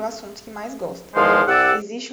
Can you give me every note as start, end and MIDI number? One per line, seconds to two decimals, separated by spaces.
1.15 1.43 40
1.15 1.43 51
1.15 1.43 53
1.15 1.43 56
1.15 1.43 72
1.15 1.43 77
1.48 1.73 36
1.48 1.73 67
1.48 1.73 74
1.48 1.73 78
1.48 1.73 88